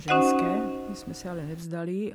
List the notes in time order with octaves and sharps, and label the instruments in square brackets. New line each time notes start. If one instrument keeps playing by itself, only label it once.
[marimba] C#4 D#4 F#4 C5 D#5 F#5